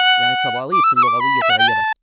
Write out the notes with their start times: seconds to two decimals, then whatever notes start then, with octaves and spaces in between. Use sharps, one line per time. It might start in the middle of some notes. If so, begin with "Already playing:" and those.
Already playing: F#5
0.72 D6
0.84 E6
0.96 E6
1.03 C#6
1.08 D6
1.20 B5
1.42 E5
1.50 F#5
1.58 G5
1.68 A5